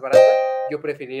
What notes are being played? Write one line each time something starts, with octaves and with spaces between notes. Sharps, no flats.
C5 D#5 G5